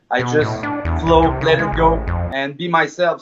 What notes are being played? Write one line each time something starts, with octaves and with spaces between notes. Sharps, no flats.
B2
A2
D4
E2
C2
C3
C#3
G#3
A1
F2